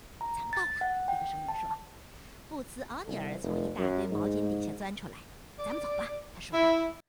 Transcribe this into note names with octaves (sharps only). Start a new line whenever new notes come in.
A#5
A6
F#5
G5
A5
C2
F1
F#2
G#2
D5
E4